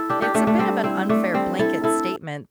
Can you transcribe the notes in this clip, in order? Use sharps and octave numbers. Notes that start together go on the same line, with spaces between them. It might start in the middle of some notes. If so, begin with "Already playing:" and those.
Already playing: E4 A4
D4 G4
D4 G4
A3 D4
A3 D4
G3 C4
C4 E4
A3 D4
G3 C4
E4 A4
E4 A4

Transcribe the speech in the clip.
It's a bit of an unfair blanket statement